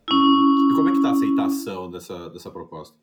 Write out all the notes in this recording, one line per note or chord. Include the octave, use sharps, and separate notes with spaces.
C#4 E4